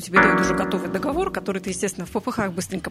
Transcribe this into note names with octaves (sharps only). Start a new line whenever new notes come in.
E3 F#3 A#3 C#4 D4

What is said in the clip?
тебе дают уже готовый договор, который ты, естественно, в ППХ быстренько